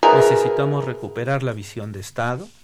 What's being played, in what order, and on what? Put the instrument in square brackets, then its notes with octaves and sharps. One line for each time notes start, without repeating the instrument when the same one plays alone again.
[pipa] B2 G#4 A#4 E5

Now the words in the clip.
Necesitamos recuperar la visión de Estado,